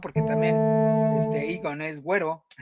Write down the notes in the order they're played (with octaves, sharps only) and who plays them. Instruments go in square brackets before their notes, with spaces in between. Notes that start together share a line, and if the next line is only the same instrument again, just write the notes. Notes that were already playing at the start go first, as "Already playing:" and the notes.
[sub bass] D#3 [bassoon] A3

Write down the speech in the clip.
Porque también este Egon es güero,